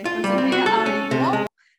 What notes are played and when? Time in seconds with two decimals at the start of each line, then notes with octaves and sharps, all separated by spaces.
0.05 F4
0.24 G3
0.38 C4
0.52 F#4
0.66 A4
0.86 C#4
1.11 C3
1.33 G#3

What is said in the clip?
Entonces ella averiguó